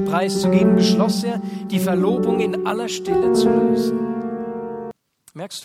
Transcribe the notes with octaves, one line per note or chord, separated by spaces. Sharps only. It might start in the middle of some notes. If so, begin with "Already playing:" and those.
Already playing: G3
G3
F#3
G3
A3
G3
F#3
G3
F#4
D4
F#4
A4
G4
F#4
G4
F#4
A#3
A3
A#3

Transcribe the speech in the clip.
preiszugeben, beschloss er, die Verlobung in aller Stille zu lösen. Merkst